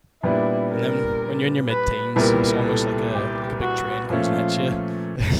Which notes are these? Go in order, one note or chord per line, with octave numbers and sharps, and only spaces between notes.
A#2 G3 B3 D4 E4
A#4
B4
C2 A#2 G3 B3 E4 A#4
A4
G4
F#4
A#2 F3 A3 C#4 F4